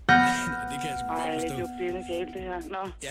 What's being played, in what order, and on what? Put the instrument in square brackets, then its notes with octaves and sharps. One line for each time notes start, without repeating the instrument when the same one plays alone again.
[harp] B3 F#5 F6 G6 A#6